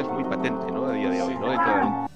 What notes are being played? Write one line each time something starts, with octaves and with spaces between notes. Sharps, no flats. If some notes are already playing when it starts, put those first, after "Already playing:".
Already playing: C3 D#3 A3 C4 F#4 A#4
F#3 F#5
F#3 D#5
A3 D#5
C3
F3
F3
C4 D#5
C4 F5
A#2
C#4 F5
C#4 F#5
A#2 A5